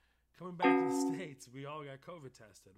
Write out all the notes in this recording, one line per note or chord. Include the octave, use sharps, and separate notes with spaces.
C#4 F#4 B4 F#5 A5